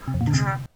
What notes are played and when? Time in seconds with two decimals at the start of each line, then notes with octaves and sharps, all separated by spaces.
0.08 C3
0.14 F2
0.21 A#2
0.27 D3
0.34 C3